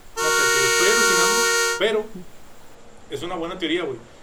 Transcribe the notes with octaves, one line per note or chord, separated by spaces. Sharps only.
F#4 A#4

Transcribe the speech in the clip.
no sé, te digo, estoy alucinando, pero es una buena teoría, güey.